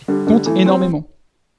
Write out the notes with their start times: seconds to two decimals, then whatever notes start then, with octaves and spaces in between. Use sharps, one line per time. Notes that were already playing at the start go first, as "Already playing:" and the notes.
0.08 D3 G3
0.27 D3 G3
0.46 E3 A3
0.65 G3 C4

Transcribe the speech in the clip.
compte énormément.